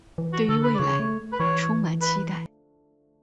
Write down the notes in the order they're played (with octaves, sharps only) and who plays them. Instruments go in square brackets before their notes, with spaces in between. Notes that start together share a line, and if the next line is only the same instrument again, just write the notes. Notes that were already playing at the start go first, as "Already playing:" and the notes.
[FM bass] E3
[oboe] F#4
[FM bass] D3 [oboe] A4
[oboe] B4
D5
[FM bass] C#3 [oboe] C#5
[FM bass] A3
[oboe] B4
[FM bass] E3 [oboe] C#5
[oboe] B4